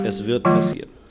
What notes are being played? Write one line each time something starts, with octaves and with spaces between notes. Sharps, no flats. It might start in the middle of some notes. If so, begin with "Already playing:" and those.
Already playing: G3 G4
D#3 F3 F#3 A3 F4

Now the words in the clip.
Es wird passieren.